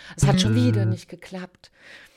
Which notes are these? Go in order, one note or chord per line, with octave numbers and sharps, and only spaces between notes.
C#3
F#3
A2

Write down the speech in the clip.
es hat schon wieder nicht geklappt.